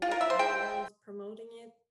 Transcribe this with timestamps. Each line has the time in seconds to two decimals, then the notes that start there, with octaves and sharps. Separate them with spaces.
0.02 F4
0.11 A#4
0.21 E5
0.30 C5
0.39 G5